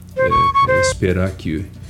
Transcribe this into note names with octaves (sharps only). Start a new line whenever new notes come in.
C5
C#6
C#6
C5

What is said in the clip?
é, é esperar que,